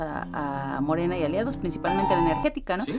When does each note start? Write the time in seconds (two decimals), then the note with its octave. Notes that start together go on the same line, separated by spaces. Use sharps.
0.11 F2
0.55 C#3
1.00 F#2
1.43 D#3
1.87 C#3 G5 A5
2.01 A#5
2.10 A5 B5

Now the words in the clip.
a, Morena y aliados, principalmente la energética, ¿no?